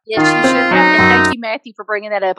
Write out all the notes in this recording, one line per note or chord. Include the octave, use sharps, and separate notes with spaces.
D#3 F4
C4
F#3 D#4
F#2